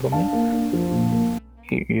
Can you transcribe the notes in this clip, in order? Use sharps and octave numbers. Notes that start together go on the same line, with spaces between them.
D4 F5 A5
A#3
D4
F3
A#2
A#3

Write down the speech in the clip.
comillas y,